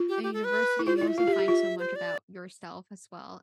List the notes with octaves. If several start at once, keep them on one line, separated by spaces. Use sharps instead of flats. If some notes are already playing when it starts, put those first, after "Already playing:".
Already playing: F4
G4
G4
A4
B4
E4
F4 C5
D5
E4
E5
F4 F5
G4
E5
G4
F4
C5
D5